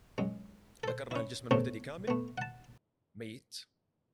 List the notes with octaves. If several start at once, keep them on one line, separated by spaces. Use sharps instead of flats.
F#2 G#3
A4 C5
C#4 E4
E2 A2 C3 A3 C4 C#4
A3 B3
F#5 A5